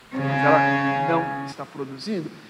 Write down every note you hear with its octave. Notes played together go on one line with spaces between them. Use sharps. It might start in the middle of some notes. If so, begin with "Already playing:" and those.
C#3 C#4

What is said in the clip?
mas ela não está produzindo,